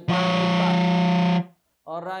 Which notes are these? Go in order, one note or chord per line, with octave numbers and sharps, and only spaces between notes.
F3 C#5